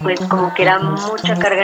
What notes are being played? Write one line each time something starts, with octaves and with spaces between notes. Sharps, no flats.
D#3
F#3
F#3
F3
D#3
D#3
F3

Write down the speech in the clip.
pues como que era mucha carga